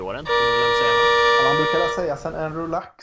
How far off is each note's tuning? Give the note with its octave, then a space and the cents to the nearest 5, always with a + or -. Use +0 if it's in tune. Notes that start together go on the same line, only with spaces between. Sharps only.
A#4 +25 D5 +0